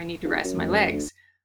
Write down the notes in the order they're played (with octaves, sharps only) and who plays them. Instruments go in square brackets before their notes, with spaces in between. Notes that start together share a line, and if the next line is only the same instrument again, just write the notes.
[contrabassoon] F1
F#2
[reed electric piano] F2 A3
[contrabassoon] D2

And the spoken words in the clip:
I need to rest my legs.